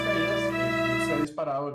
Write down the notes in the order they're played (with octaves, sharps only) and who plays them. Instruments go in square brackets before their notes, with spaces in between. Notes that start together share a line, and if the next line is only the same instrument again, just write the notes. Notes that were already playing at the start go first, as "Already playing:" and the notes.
Already playing: [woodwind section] C2 B2 A3 E4 [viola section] D5
[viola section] E5